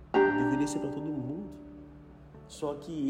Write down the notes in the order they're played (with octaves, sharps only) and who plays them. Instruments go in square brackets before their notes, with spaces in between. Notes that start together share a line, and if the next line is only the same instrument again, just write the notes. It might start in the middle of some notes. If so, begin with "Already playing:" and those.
[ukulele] D4 G4 A#5